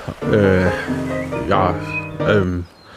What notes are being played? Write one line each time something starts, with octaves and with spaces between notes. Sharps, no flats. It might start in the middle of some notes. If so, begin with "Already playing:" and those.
F2 D3 A#3 D4
G#4 C5
A#4
G#4 C5
F2 C3 D#3
C5 D#5
A#4 D5
G2 D#3 G#4 C5
D#3 A#4 D5